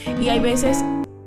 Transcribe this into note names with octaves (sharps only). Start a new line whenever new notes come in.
D#3 B3 D#4
B3
C#4
B3 D#4
D#3
C#4 E4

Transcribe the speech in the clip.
Y hay veces